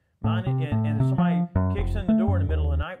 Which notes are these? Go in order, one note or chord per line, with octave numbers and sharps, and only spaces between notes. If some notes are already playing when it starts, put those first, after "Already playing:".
A2
C3
A2
C3
F3
F#2
F1
A3
F#2
D#2